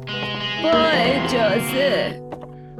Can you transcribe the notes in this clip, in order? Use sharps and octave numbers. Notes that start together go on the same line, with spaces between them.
G#3
G#3
D#2 D#3 G#3
F3
E2 C3 E3
A#3
F#3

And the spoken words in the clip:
با اجازه.